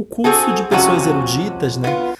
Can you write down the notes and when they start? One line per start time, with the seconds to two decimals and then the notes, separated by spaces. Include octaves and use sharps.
0.24 C4 F#4 G#4 A4
0.71 F2 C3 G#3 C#4 F#4
1.84 B3 F4